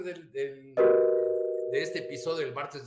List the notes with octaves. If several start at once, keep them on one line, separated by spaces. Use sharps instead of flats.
F#4 G4 A#4 B4 D#5